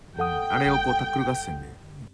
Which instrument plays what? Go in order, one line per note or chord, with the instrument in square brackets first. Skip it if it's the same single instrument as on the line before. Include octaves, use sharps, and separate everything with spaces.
[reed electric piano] A4 F#5 D#6 [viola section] G5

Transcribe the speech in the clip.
うん、あれをこうタックル合戦で